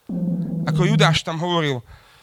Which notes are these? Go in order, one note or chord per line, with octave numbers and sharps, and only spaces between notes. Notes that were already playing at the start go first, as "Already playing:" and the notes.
F3
E3
E3
D#3
D#3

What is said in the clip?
Ako Judáš tam hovoril.